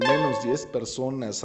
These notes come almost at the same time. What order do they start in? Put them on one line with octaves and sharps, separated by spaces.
C5 A5 C#5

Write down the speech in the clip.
menos 10 personas